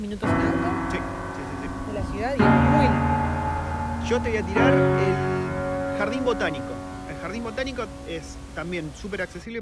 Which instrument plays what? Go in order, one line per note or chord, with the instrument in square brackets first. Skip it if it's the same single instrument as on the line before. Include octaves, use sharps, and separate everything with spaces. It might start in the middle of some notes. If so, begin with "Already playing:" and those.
[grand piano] G#1 F#2 E3
E1 D#2 C#3 G#3
F#2 C#3 F#3 C#4